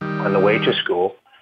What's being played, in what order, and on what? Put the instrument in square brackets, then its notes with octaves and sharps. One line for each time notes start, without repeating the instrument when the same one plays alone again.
[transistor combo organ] D#3 G3